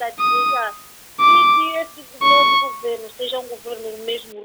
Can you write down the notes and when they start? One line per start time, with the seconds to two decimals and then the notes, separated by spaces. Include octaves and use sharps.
0.20 D#6
1.21 D6
2.23 C#6